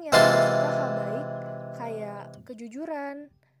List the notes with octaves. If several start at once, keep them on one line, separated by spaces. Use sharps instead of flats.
C3 E3 G#3 F4 A5 C6